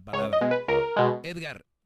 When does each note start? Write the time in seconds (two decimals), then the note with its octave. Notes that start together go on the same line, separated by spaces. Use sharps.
0.13 C#2 C#5
0.33 D#5
0.41 B2 G#3
0.51 B4
0.68 C#2 A#4
0.96 B2 G#3